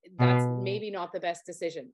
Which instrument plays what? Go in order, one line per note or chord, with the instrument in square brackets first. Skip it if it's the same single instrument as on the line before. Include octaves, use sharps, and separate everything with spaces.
[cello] B2